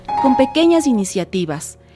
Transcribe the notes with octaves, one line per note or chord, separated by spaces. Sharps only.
G#5
A#5
G#5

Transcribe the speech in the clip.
con pequeñas iniciativas.